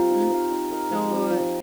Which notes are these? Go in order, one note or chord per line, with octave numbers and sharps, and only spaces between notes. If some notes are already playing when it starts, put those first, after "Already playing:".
Already playing: C4 F4 G4 A#4 C5
D#4
C5 F5
D#4
A#4 D#5
F3
C4 G4
F3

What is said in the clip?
-hmm. no